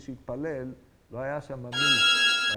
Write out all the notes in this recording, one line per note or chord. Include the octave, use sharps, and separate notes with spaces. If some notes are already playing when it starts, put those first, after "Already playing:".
E6 F6 G#6